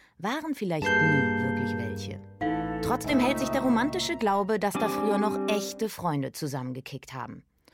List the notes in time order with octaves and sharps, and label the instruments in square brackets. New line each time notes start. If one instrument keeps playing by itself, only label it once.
[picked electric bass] G2 [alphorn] A#3 [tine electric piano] G#4 B4 G6 [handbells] A5 C7
[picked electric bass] A1 E3 [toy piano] D#4 F5 [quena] A4
[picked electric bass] C#2 A#2 [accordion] A3 C4 D#4 [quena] E5 [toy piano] G#5
[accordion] A#5
[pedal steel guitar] G3 C4 D4 G#5 D6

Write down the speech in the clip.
waren vielleicht nie wirklich welche. Trotzdem hält sich der romantische Glaube, dass da früher noch echte Freunde zusammengekickt haben.